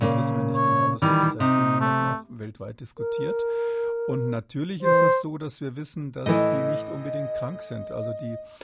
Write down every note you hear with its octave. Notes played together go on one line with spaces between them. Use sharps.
A#2 C#3 A#3
C#5
D#3 E3 G3
C3 D#4
A3
A#4
E3 C5
A2 E3 D#5